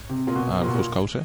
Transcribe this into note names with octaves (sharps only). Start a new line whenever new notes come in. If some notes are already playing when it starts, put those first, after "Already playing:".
C3
A#2
B2
A#2
B2
A#2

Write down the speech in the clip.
al Just Cause.